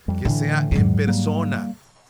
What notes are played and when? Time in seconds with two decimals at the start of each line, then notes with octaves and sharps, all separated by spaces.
0.08 F2 G3
0.25 A2 D3 E3
0.72 E2 G#2 D#3 F#3
1.07 G3 A#3